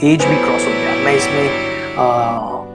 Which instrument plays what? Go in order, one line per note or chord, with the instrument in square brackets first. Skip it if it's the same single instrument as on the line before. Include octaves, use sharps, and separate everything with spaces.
[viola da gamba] F#3 G3 E4 [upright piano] B3 C5 G#5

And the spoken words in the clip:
एज भी क्रॉस हो गया। मैं इसमें आ,